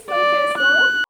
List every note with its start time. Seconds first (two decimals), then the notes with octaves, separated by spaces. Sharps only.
0.11 D5
0.58 F#6